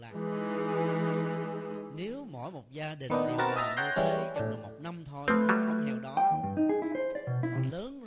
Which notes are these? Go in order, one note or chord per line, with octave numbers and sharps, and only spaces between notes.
E3 G#3 D#4
D#3 B3 D4 D#4
B3 C4 F#4 A#4 A5
D#4 D#5 E5 A5 A#5
C#5 F#5 G5 A#5 C6
E3 G3 G#3 C#4
A2 D4
F3 A3 C4 B4
F#3 G3
G5
D#2
G2
D#4
G#4
E4
C5
D5
B2
E4
C3